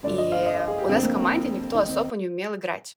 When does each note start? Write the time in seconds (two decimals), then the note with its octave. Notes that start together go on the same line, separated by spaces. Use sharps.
0.03 G1 G2 D3 F3 D5
0.18 D#5
0.32 F5
0.46 D#5
0.57 D#5
0.67 G#4
0.78 G4
0.89 F1 F2 D3 C4
1.03 A#3
1.17 C4
1.74 D#2 D#3 D#4
1.89 C4